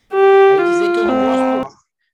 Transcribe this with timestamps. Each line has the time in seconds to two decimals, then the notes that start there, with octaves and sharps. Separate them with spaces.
0.14 G4
0.61 F4
1.09 C4